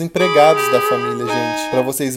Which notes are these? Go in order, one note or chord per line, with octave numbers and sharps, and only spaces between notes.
G#4 B5 D6
G4 B5
D#4 G#5